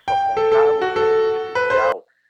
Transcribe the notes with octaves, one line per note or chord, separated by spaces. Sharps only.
G5
A4
A4
F#4
A4
B4
C5